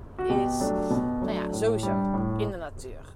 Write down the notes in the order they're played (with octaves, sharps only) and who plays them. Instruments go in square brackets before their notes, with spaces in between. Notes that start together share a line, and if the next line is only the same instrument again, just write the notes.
[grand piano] F#4
B2 G4
F#3 A3 D4
B2
F#3 A3 D4
A2
G3 D4
A2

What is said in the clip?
is, nou ja, sowieso in de natuur.